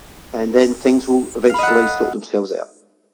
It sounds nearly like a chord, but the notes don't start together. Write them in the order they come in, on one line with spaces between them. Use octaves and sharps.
F5 B5 D#5 F#5 A4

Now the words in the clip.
and then things will eventually sort themselves out.